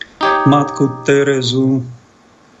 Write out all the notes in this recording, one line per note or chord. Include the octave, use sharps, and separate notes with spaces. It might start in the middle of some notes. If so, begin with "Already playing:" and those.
D#4 G4 C#5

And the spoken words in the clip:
matku Terezu,